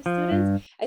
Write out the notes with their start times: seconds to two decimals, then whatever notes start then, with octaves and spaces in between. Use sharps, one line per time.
0.06 F3
0.31 G2